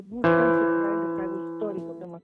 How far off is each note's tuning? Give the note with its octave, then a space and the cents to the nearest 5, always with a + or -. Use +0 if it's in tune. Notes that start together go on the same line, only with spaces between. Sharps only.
E3 +20 C5 +30